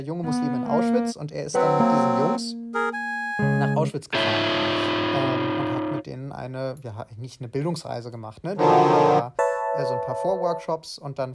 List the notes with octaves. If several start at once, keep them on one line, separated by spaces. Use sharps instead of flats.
B3
A#3
F#3 C4 B4 F#5
A#3
G#4 A#4
G#5
C#3 G#3
D#4 F4 C#5 E5
D3 D#3 F3 F#3
B4 C#5 E5 A5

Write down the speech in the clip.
Junge Muslime in Auschwitz und er ist dann mit diesen Jungs nach Auschwitz gefahren ähm, und hat mit denen eine, ja, nicht eine Bildungsreise gemacht. Ne? Die machen dann da äh, so ein paar Vorworkshops und dann